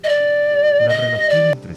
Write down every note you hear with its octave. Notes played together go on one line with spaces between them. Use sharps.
D#5
D5
D#5
D5